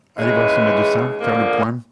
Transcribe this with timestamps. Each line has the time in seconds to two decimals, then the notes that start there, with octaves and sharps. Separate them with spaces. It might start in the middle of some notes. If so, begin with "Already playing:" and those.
0.17 D#2 C#3 E3 G#3
1.19 D3 F3 A#3